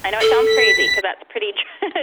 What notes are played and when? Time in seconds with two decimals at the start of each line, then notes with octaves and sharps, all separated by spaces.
0.21 A4
0.49 B6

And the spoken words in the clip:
I know it sounds crazy because that's pretty